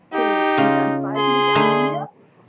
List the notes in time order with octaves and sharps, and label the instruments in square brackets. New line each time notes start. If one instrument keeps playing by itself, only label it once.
[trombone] D#4 [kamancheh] G4
[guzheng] C#3 F4
[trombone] G#4 [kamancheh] C6
[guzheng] D3 A3 D#4